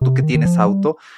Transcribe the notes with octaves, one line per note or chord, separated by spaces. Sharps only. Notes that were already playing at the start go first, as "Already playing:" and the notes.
C3
D#3
D#3
F3
G3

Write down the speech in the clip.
Tú que tienes auto,